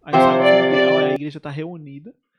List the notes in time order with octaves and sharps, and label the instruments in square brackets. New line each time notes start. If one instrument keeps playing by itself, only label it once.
[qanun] C3 F3 C4 G4 [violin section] C5
[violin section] D5
D5